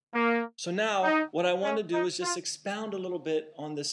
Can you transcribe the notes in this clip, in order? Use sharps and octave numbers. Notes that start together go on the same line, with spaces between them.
A#3
D#4
C#4
D#4
F4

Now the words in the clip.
So, now what I want to do is just expound a little bit on this